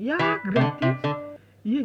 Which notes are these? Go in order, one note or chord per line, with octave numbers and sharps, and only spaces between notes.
E3
C3
D3
C3
D3